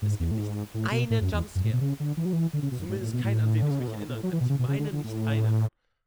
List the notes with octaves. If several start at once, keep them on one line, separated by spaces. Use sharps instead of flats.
G#2
E2
A2
G#2
A2
B2
A2
F#2
E2
F#2
A2
B2
C#3
D3
E3
F#3
E3
D3
C#3
B2
F#2
G#2
A2
B2
A2
D3
C#3
B2
A2
G#2
B2
A2
F#3
E3
B2
C#3
B2
C#3
D3
D3
A2